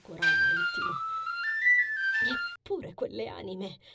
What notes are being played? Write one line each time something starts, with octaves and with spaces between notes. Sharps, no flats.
G6
F6
D6
E6
F6
A6
B6
A6
G6
A6
F6